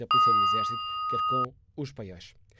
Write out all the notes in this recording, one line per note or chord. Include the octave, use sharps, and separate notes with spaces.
D#6